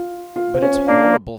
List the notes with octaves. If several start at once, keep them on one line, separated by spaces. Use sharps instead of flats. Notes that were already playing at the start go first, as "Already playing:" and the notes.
Already playing: F4
F4
C4
C#4
A#3 D4